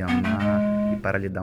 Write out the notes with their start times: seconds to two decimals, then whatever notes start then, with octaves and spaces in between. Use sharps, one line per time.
0.08 B3
0.24 A3
0.40 G#3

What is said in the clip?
amar e para lhe dar